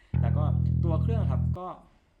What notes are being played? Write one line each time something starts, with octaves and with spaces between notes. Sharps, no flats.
E1